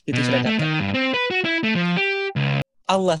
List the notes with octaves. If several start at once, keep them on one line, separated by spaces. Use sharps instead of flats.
B2
A3
D#3
G2
C4
B4
F#4
E4
A3
F3
G4
C#2